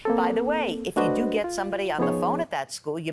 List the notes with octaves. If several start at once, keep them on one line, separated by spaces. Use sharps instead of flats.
A#3 C4 A4
A3 D4 F#4 B4 C5 D#5
F4
F3 B3 D#4 G#4 C#5